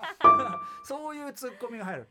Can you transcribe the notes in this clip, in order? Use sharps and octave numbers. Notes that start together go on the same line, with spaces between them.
D6